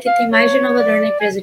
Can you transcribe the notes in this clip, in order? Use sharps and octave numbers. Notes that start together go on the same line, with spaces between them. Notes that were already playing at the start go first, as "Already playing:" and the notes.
F5
C#5
D5
G#5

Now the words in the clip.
que tem mais de inovador na empresa